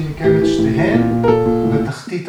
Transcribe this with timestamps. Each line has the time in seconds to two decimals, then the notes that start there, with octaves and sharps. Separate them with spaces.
0.24 A2 G4
0.42 E3
0.58 A2
0.76 E3
0.94 A#2
1.11 A#2
1.24 A#4
1.28 A#2 A4
1.46 A#2
1.63 A2